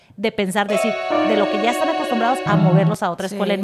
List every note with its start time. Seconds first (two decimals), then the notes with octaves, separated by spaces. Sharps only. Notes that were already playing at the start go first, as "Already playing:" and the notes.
0.69 F#4 C#5 D#5 E5
1.10 D#4 F4 D5
2.46 D#3 E3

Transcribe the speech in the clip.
de pensar, decir, de lo que ya están acostumbrados a moverlos a otra escuela en